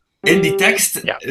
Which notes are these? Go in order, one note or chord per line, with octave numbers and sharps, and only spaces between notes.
G3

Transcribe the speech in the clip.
in die tekst?